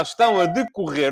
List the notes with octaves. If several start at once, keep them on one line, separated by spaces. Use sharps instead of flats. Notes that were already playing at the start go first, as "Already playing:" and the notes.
F5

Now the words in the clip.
estão a decorrer